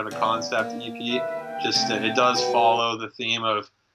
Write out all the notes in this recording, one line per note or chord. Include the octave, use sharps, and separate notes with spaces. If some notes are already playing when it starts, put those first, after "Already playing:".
E2 C#3
A#3
B4 E5
G5
C3 A3
G#2 F#4 B4